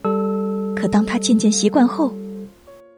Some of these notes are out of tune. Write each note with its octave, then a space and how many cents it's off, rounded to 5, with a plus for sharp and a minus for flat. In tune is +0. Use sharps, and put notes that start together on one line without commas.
G3 +0 A4 +0 E6 -25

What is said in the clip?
可当他渐渐习惯后，